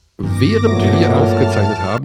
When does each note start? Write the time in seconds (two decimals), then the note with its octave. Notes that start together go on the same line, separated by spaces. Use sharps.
0.23 G2 D#3 B3 D6 A#6
0.66 A#2 E3 F#3 A3
1.15 A5 F6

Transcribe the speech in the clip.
während ja, wir klar. aufgezeichnet haben.